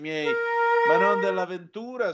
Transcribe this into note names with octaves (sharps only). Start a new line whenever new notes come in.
A#4